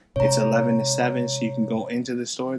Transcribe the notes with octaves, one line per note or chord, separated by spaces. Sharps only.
G#2 C3 C#5 A#5